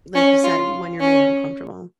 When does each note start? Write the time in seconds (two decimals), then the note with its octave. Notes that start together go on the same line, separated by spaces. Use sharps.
0.15 C#4
0.44 F4
1.00 C#4